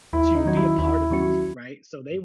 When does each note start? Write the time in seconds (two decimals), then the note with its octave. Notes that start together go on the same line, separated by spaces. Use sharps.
0.13 D#2 E4
0.35 D#4
0.46 D#3 F#3 C#4 F#4
0.57 E4
0.78 D#2 E4
1.10 D#3 F#3 C#4 F#4